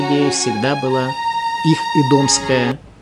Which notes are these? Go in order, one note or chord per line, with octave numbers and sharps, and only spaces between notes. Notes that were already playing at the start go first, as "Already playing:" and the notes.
Already playing: C#4 F#4 A#5
G#5
A#5
C#4 G#4